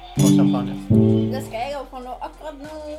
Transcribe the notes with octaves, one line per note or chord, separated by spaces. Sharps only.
D3 G3 D4
A2 A3 G4